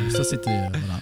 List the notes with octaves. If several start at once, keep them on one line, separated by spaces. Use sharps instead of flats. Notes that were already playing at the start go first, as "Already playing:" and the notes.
Already playing: F4
C5
G5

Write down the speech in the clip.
Ça, c'était. euh, voilà.